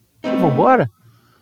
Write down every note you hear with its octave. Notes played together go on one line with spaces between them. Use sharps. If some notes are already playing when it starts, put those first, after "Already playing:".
A3 B3 C4 D#4